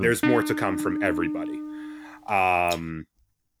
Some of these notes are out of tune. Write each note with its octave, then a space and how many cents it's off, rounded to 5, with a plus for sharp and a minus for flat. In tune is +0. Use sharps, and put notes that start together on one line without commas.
D#4 -45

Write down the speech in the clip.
There's more to come from everybody. Um,